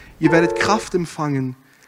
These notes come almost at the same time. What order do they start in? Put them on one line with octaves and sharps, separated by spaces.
F4 A5 A#4 C#5 A4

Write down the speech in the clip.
ihr werdet Kraft empfangen,